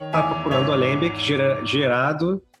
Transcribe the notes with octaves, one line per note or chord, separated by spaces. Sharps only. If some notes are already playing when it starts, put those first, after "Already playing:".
Already playing: D#3 C#5
E2 E5 G#5
G#2 C#5 E5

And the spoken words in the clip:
que estava procurando o Alembic gera, gerado